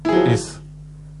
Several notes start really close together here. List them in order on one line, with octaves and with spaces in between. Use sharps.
E4 G#4 F#3 F3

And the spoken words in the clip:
ist.